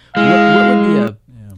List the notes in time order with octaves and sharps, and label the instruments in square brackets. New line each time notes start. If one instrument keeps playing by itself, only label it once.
[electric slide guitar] G#3 [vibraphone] E4 [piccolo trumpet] F5